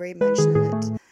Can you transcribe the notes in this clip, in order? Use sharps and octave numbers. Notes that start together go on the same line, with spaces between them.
G#3 B4
D#3 G#4
A2 G#4
A3